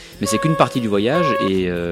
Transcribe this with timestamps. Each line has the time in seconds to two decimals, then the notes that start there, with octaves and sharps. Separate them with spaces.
0.26 C#5
1.14 C#5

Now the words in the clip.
Mais c'est qu'une partie du voyage et